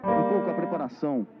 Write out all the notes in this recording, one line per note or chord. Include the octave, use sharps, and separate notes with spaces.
G3 A#3